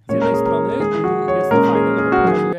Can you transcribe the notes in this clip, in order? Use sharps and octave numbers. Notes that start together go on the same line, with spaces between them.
A#2 G#3 C#4 C#5
A#4
G#4
A#4
D#3 G#3 D#4 G#4
F#4
C#5
A#2 G#3 C#4 A#4
G#4
G#4
F#4
D#3 F#3 A#3 G#4